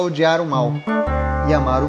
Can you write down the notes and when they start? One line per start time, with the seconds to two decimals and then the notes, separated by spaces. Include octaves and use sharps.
0.54 D3
0.87 A3 D4 C#6
1.07 D2 C4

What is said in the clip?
odiar o mal e amar o